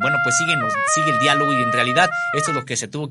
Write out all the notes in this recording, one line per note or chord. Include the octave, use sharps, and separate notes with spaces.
F5
F5
D#5
C#5
D#5
D#5
F5
D#5
A4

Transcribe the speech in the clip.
Bueno, pues sigue, sigue el diálogo y en realidad esto es lo que se tuvo